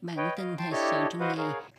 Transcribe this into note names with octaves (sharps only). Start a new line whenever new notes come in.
B4 C#5 D#5 G5
D#5 F5
G5 A5 C6
D4 E4 G4 A4 C#5 D#5
F#4 B4 C5 D#5 F5 F#5
G#4 A#4 C#5 F5